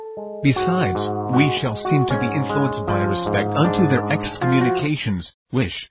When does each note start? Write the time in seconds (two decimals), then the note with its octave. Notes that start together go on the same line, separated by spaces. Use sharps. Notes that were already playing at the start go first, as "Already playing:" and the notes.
Already playing: A4
0.17 G#3
0.56 G#2 F#4
0.95 G#2
1.33 G#3 F#4
1.71 G#3
1.85 F#4
2.10 G#2 C#4
2.50 G#3
2.88 F3
3.26 G#2
3.64 G#2 D4
4.03 G#3
4.41 F3 F4
4.61 F#4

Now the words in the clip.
Besides, we shall seem to be influenced by respect unto their excommunications, which,